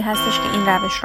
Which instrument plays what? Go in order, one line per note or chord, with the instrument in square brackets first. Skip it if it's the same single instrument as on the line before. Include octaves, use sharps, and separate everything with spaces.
[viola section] E3 C4 [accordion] C#6 [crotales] F6 G7